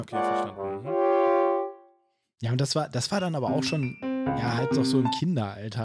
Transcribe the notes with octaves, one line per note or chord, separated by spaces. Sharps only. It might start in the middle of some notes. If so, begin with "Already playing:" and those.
G#3 A#3 F4 C#5 D5 F#5
G2
F4 G4 C#5
F7
C3
E7
D7
C4
C#2
A#2
A#4
C3
A5